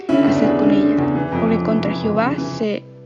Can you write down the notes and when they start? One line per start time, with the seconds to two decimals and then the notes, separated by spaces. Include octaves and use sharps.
0.09 D3 C#4 E4
0.27 E2
0.36 D4
0.44 E2
0.62 D3 C#4
0.80 D3
0.98 E2
1.15 E3
1.32 F2
1.50 F2
1.68 E3
1.86 E3
2.04 F2
2.21 C#3
2.38 E3